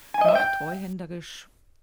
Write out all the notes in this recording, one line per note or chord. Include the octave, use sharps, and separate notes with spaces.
G#5
D#5
E5
G5